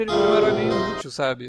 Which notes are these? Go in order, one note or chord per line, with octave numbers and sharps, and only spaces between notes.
G3 A3 F4 G#4
A#1 C3
D#4 C5